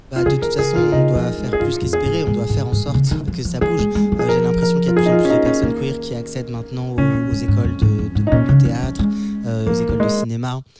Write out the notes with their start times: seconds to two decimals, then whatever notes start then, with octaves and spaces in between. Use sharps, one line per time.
0.16 F4
0.26 C#3 G#4
0.42 D#3 A#4
0.59 C#3 G#4
0.76 A#2 F4
0.92 C#3 D#4
1.15 F3
1.38 G#3
1.53 G#4
1.60 G#2 F4
1.82 F2
1.93 G#4
2.05 G#2
2.27 G#2
2.50 G#2
2.72 G#2
2.86 A#2
2.94 C#3
3.11 D#3
3.28 F3
3.45 F3
3.61 F3 G#4
3.79 G#3
3.95 G#3
4.12 F3
4.19 G#4
4.29 A#4
4.62 A#4
4.88 F4
4.97 G#4
5.06 D#4
5.12 F4
5.25 C#4
5.30 D#4
5.46 C#4
5.63 D#3 A#3
6.98 C#3 C#4
7.14 A#2
7.31 G#2
7.48 G#2
7.64 F2
7.82 G#2
7.99 F2
8.15 G#2
8.27 D#4
8.32 A#2 C#4
8.49 C#3
8.65 D#3
8.83 F3
8.99 G#3
9.66 F3 A#3
9.89 D#3
10.00 G#3